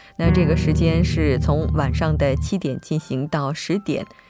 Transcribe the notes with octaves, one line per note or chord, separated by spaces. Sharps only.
D1 D#2 F#3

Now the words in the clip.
那这个时间是从晚上的七点进行到十点。